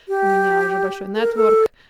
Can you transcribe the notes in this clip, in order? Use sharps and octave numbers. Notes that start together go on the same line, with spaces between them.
G4
A4
A#4
A4